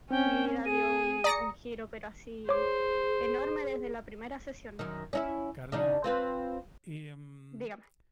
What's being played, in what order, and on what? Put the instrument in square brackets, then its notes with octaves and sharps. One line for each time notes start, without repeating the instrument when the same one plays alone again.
[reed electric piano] C4 [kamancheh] C#4 [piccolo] G5
[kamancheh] G#4 [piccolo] D#7
[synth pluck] D5 A#6 C#7 [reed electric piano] A#5 D#6
[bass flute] G#4 [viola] C5 [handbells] C#5 D6
[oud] F#2 D#3
C#4 D#4 E4
C#3 D4 D#4
C4 F4 B4